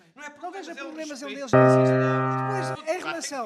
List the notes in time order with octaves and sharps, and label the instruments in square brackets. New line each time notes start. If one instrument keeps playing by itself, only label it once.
[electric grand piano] C3 D#5